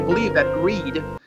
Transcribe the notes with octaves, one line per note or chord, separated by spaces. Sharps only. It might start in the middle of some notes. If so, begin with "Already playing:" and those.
Already playing: G1 G2 F3 C4 A4
A#4
C5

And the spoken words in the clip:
believe that greed